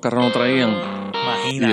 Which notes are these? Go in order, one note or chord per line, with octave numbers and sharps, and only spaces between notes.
G2 C5
F3
G2
G2 A#4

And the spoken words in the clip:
carros no traían, Imagínate.